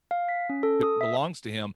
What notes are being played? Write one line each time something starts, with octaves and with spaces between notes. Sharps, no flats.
F5
B6
C#4
A4
D#6
E5